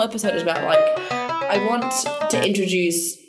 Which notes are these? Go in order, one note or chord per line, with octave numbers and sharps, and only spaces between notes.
A#3
D3
D#5
F#4
B3
E4
C#4
B3
C4
D4
D#4
B2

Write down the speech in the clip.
episode is about like i want to introduce